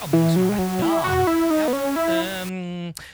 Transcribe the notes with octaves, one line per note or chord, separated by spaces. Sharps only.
E3
F#3
G#3
F#3
E4
F#4
E4
D#4
B3
C#4
E4